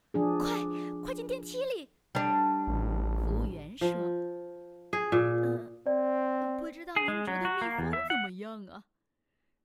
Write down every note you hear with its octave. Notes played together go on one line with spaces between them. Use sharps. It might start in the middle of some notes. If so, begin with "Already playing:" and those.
F3 D4 G#4
G3 D4
A1
F3
G#4
A#2
C4 D5
G#4
G#3
F#3
F#4
A#3
E2
E5
F#5